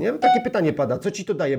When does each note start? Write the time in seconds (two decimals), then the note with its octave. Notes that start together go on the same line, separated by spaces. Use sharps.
0.22 F#5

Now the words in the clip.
Nie? Takie pytanie pada, co ci to daje?